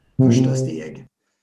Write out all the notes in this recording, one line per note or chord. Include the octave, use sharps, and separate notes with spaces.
C3
A#2
C3